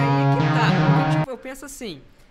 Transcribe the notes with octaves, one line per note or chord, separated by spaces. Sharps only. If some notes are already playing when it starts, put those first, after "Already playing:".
Already playing: C#3
D#3
F#3
D#3
C#3
D#3